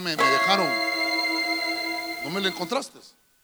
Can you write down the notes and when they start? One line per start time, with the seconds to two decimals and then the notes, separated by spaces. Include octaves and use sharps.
0.19 E4 C#5 E5 F5 C7